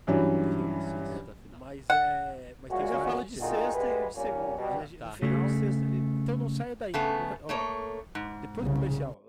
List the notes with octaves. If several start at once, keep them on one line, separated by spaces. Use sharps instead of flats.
G2 E3 F#3 C#4
F#5
A#2 G#3 C#4 F#4
D3 D#3 D#4 F4 F#4 G#4
D2 G#3 G4 B4
A#2 G3 C#4
B2 G3
C#3 A3
C#3 A3 B3
A3 A#3 C#5
G#2
C2 C#3